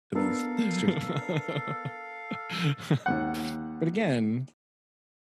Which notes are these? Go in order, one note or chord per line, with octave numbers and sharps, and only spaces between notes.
B3 D4 A4 A#4 F5
D#2 F#5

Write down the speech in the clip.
release. But again,